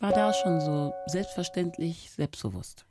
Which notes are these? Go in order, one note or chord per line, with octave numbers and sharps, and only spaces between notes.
C#5 F#5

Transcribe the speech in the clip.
war da schon so selbstverständlich selbstbewusst.